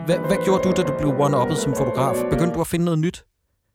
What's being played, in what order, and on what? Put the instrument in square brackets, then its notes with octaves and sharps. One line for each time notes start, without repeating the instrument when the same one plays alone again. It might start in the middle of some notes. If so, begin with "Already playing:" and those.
Already playing: [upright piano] E3
[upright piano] A#1 [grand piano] B4
[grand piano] C5
[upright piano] A#1
[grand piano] B4
[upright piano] A#1 [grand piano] C5
[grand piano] C#5
[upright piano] A#1
[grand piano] C#5
[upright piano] A#2 [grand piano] C5
[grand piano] C5
[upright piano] G3
[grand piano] B4
[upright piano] G3 [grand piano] A#4
[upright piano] B3 [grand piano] A#4
[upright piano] A3 [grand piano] B4
[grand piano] C#5
[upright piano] A3 [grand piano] C5
[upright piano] F#3 [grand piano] C#5
[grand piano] C#5
[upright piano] B2 [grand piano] D5
[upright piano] A#3 [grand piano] D5